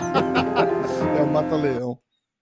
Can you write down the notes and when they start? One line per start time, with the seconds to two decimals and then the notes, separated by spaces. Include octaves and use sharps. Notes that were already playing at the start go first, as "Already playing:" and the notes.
Already playing: F2 C3 F3 D#4 F4
0.14 F2 G4
0.36 F2
0.46 G#4
0.58 F3 G4
0.69 F4
0.79 C3
0.90 C4
1.01 F2 D#4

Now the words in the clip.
é o mata-leão.